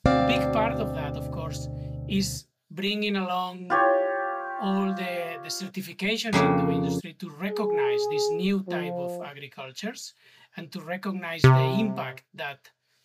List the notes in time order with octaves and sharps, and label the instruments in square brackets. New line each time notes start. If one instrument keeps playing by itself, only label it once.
[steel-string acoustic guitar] D2 B2 C4 D5 F5
[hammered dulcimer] F4 G4 C#5
[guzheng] F2 C#3 A#3
[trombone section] G#4
F3
[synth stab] C3